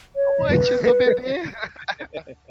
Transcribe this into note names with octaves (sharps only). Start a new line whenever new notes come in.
C#5
B4
B4